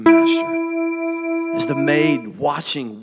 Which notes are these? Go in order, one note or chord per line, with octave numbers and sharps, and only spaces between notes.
E4 D7